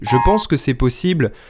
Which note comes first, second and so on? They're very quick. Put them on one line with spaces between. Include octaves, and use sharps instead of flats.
G#5 A#5 C6